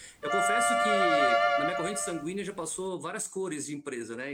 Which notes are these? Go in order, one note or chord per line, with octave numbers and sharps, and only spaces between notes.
D5 F5